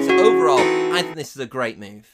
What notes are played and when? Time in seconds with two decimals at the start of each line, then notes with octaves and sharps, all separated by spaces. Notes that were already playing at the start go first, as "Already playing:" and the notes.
Already playing: C#3 E3 G#3 C#4
0.10 F#4
0.57 E3 C4 D#4 A4